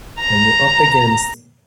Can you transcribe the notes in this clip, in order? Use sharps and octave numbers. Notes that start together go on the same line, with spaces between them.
A#5